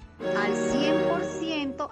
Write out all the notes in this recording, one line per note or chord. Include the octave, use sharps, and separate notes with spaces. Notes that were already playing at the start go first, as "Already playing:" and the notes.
D#3 F#3 G3 A#3 C#5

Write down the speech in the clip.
al 100%